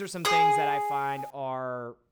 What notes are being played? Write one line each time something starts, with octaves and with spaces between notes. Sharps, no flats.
G#4 D#6